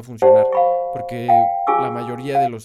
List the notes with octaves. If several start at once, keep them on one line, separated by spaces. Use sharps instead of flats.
G4 C5 D5 F#5 A5
F5 B5 C#6
F5 G5
F4 G#4 G#5 C#6 D6 E6
F5